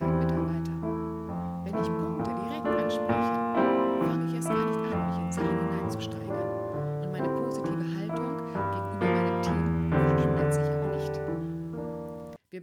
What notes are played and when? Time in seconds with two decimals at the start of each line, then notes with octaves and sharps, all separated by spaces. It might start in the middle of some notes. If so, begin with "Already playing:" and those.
Already playing: E2 E3 G3 C4 E4
0.37 E3
0.82 A3 E4
1.28 F2
1.73 E3 A3 E4
2.19 A#2
2.64 A3 D4 F4
3.09 A#2
3.55 G3 C4 E4
4.01 E3
4.45 A3 E4
4.92 F2
5.37 E3 G3 A#3
5.83 A2
6.27 G3 D4 F4
6.73 D3
7.18 G3 C4 E4
7.64 E3
8.09 A#3 E4
8.55 G2
9.01 F3 A#3
9.46 E2
9.92 D3 G3 C4
10.37 D3
10.82 G3 D4
11.28 E3
11.73 A#3 D4